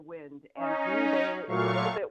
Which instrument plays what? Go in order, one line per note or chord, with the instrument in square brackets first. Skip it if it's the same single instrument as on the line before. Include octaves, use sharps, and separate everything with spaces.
[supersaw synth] C#4 D#4
A#2 F#3 A3 F5 C#6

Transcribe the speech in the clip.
wind. And Green Bay is a little bit